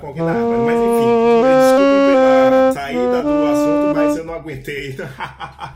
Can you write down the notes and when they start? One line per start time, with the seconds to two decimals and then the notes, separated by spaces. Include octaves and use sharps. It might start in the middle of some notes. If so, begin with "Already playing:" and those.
0.16 E3
0.34 A#3
1.42 C4
1.78 C#4
2.14 C4
2.51 C4
2.86 B3
3.22 D4
3.94 D4